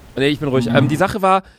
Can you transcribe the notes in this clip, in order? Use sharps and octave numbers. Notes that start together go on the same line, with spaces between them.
A#2
A#2
A2 C3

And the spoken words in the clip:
Nee, ich bin ruhig. Ähm, die Sache war,